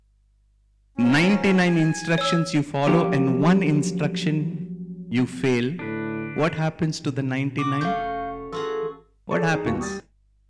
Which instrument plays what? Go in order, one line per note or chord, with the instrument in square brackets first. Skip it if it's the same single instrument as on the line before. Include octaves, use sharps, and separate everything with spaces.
[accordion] G#2 C#4
G#5
[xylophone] C#5 E6
[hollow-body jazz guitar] F3 F#3 A#3 C#4 F4 G4
[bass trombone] A2 [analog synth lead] D3 [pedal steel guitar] D4 B4
[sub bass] B2
[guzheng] F#4 [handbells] D6
[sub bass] F1 [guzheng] A3 C#4 [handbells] F5 G6
[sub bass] E3 [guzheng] F4 F#4 G#4 [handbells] A4
[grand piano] G#4 A4 C#5 D5 A5 C#6
D#4 G#4
D#2 B2 E3 F4 F#4 C#6
G3 D#6 A6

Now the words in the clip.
99 instructions you follow and one instruction you fail, what happens to the 99? What happens?